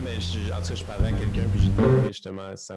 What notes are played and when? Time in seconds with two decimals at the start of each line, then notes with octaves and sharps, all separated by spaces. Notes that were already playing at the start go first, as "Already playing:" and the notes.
Already playing: F2
0.99 A2
1.11 G2
1.35 G2
1.59 G2
1.78 A2
1.83 C3